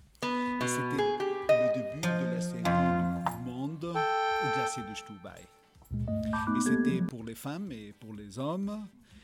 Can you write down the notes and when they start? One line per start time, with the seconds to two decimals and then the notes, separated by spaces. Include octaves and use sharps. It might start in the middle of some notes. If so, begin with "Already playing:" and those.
0.22 B3
0.61 B2
0.98 G#4
1.20 G4
1.49 D#5
2.03 F3
2.65 F2 F4
3.95 A4 G5
5.91 C#2 A#2 G#3
6.08 G2 A3 D#5
6.33 A5 B5 D6 G6
6.47 A3 B3 D#4 B5 D6 F#6
6.65 G#3 A#3 B3 G4 A4 G#6
6.89 F3 F#3 G#3